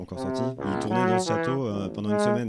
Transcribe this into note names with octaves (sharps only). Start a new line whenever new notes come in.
C3
C#2
F#3
E3
A1
G#3